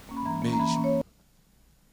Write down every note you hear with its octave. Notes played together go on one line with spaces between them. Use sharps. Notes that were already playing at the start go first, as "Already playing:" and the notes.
A#3 C#4
B5
E3 A#5
A#3 C#4
A#5
E3 B5
A#5
A#3 C#4
C#5